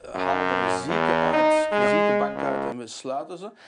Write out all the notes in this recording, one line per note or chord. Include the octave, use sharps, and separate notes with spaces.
F#2
E2
D#4
G#3
C#2